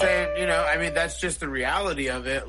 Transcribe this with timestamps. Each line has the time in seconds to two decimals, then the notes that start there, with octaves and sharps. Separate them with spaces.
0.01 D5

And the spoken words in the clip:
saying, you know, I mean, that's just the reality of it.